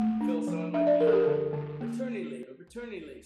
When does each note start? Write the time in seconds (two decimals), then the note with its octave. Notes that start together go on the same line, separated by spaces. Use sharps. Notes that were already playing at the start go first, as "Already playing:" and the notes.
Already playing: A3
0.21 D4
0.47 F3
0.74 D4 E5
0.87 D5
1.00 F3 A#4
1.07 A4
1.13 G4
1.27 D3
1.53 D3
1.81 A#3